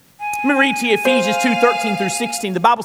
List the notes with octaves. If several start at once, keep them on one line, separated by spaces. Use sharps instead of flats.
G#5
C5 F5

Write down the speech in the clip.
Let me read to you Ephesians 2 13 through 16. The Bible